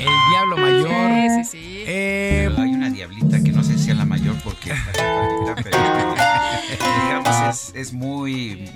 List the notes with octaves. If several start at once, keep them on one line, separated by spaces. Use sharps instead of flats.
C6
F#4
A#3
D2
C4
D3 D#3 F#3 A3
E3 A4
D#3 F3 F#4
D4 F5 A#5
C4 F4 B4
A#2 B3 D5